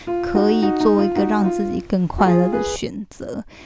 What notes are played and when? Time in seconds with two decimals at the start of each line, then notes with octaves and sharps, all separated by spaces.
0.07 F4
0.35 D#4 F#4
0.62 D#4 F#4
0.80 D#4
0.98 F4
1.16 D#4 F#4
1.44 F4
2.18 F#4
2.25 F4 G#4
2.52 G#4 B4